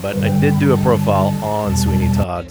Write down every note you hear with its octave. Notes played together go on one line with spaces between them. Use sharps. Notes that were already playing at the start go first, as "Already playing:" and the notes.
G2 D3 G3 B4
G5
G5
B5
A5
G5
A5
E2 B2 G3 A5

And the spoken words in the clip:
but I did do a profile on Sweeney Todd